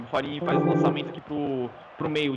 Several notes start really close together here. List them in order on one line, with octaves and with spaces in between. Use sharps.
F3 G4 D3 E3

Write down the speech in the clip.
Bufarini faz o lançamento aqui pro, pro meio.